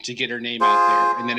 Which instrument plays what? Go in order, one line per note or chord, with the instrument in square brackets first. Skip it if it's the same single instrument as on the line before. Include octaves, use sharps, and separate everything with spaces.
[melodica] F4 G#4 C5